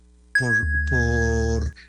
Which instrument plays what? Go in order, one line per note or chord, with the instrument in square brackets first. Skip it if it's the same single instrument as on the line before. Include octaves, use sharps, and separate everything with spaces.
[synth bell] G#6
[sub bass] D2